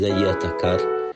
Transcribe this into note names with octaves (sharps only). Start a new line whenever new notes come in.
C#4 E4
G#4 B4
F#4 A4